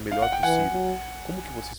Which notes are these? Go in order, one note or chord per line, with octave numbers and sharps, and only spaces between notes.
F5
F#5
G5
E3 F#5 G#5
F#3